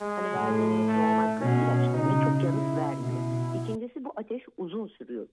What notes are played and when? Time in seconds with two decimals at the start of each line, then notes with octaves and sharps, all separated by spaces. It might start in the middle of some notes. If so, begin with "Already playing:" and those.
Already playing: G#3
0.36 A2
0.88 A3
1.40 B2 C#4
1.93 C#3 D#4
2.46 E4
2.98 B2 E4